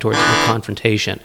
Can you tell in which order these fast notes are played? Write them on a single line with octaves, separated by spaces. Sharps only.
D3 E3 B3